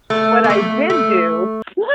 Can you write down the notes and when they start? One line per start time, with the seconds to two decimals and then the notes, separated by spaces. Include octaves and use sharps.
0.10 A3
0.44 A#3
0.50 A3
0.90 A3